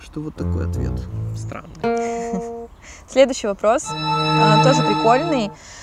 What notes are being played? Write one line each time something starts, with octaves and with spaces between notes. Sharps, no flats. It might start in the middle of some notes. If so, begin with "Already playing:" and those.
F2
B1
A1
A#3
D#3 A5 E6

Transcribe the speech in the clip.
Что вот такой ответ странный. Следующий вопрос, а, тоже прикольный.